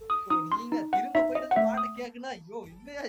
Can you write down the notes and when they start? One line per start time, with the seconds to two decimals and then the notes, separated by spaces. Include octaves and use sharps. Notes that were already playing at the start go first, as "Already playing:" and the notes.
Already playing: A4
0.10 D#6
0.30 D#4 D#6
0.52 C6
0.72 D#4
0.93 F#5
1.15 D#4 E5
1.35 D#5
1.51 F#5
1.56 A3 E5
1.77 D#6